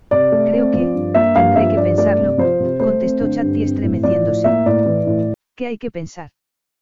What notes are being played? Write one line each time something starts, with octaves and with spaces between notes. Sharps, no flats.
C3 D5
A3
C4
F3
G2
A#3 E5
G2 F5
F3 E5
G2 D5
A3 D5
C3
F3 C5
C3
A3 C5
C4
D3
G2
C4
A2
F3 D5
A2
A#3 E5
A2 D5
E3
A2